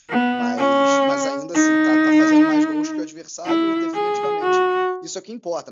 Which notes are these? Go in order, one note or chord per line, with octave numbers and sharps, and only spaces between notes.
B3
C#4
D#4
E4
G#4
F#4